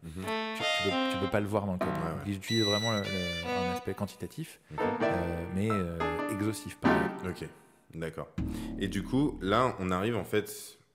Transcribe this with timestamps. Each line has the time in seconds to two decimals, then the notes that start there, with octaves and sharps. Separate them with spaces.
0.24 A3
0.59 D#5 F5
0.91 C4
1.81 B1
2.48 B6
3.05 D5
3.46 B3
4.78 A#3 B3 D#4 A4
5.00 A2 D#3 D5 E5
5.70 E6
6.00 D4 G#4
6.19 D4
6.85 C#3 F#3 A3 D#4 F4 G4
8.38 D1 D#4